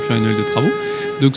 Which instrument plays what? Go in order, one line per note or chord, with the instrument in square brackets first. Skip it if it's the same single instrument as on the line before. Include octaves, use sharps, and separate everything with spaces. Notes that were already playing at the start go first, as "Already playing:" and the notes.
Already playing: [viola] G#4